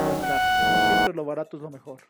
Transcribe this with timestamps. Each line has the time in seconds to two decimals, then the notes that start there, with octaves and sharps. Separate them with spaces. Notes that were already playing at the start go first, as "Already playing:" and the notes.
Already playing: D#3 F#3 C#4
0.21 F#5
0.59 G#2 E3 A#3